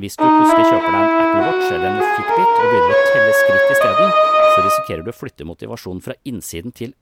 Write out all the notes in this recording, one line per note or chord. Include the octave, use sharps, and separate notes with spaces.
D#4
E4
E4
F#4
G#4
A#4
B4
C#5
D#5
D#5